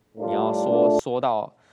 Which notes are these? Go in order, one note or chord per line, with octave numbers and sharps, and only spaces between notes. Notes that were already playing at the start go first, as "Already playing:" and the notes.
A2 G3 A#3 D4 F4
A#2 A3 D4